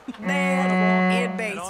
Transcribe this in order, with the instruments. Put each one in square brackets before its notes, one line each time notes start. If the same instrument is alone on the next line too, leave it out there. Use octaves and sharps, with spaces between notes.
[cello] F#3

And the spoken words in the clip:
man on a in and baseball.